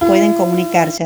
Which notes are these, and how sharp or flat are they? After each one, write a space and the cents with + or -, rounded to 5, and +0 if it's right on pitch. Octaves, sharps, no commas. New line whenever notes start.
E4 +45